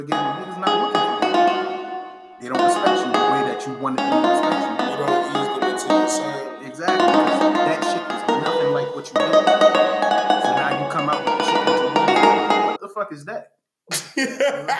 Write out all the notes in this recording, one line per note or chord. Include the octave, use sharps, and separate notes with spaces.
G#4
G#4
G#4
F#4
F4
F#4
F#4
F4
G#4
F#4
G#4
C#4
D#4
F4
D#4
C#4
B3
F4
G#4
F#4
D#4
F#4
F4
C#4
D#4
C#4
D#4
F4
F4
G#4
A#4
B4
D#5
C#5
D#5
F#5
D#5
C#5
G#5
F#5
G#5
F#5
G#5
C#5
C#5
C#5
B4
A#4
B4
A#4
B4
B4
A#4
F#4
G#4
A#4
G#4